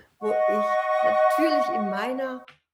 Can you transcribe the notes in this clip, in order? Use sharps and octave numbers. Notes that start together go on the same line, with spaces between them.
D#5 F#5 C#6